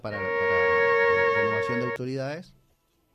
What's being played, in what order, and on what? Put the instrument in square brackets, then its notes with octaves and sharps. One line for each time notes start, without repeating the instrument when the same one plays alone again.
[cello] A#4 C#5